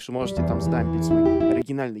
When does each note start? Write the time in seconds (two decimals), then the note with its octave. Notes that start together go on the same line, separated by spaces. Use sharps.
0.22 G3
0.37 E2
0.52 E2
0.66 E3
0.81 E3
0.96 E2
1.11 E4
1.25 G4
1.40 E4